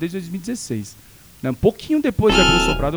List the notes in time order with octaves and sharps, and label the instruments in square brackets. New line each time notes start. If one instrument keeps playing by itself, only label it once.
[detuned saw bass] D#1 [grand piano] F#3 C4 E4 [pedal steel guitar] A4 [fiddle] G#5 F6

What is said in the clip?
desde 2016. Né? Um pouquinho depois de abrir o Sobrado,